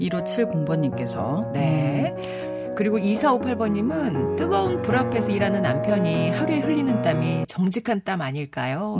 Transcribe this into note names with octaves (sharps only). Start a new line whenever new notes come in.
E5
F#3 D#5
A#3
C#5
F#3
A#2 C#5
A#2
A#2
D#4
F#3
F#4
D#4
B3
F#3
G#3
F#2
E3
F#4
E3 E4
F#2 G#4
F#2 A#4
A#2 B4
A#2
G#3
A#2 D#5
A#2
G#3
B2
F#3
A#3
B2 D#5
B2
C#5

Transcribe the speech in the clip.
1570번님께서. 네. 그리고 2458번님은 뜨거운 불 앞에서 일하는 남편이 하루에 흘리는 땀이 정직한 땀 아닐까요?